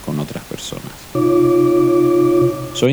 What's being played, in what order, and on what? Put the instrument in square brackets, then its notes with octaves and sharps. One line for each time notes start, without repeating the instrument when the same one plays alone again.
[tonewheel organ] C3 D#4 F4 C#5 D6